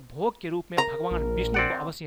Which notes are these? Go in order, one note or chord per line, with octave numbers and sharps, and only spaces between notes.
A#4 A#5
A#1
C4 D5 F#5